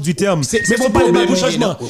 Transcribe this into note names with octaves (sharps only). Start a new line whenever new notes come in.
A#6
F4
C#5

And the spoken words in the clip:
du terme. Mais faut parler mal pour changement.